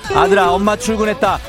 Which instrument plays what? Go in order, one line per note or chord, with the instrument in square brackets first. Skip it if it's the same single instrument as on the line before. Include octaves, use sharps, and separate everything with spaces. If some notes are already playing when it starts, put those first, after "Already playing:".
[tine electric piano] G4